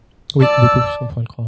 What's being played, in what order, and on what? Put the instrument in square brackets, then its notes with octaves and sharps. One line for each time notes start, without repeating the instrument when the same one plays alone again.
[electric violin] D5 A5 [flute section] E6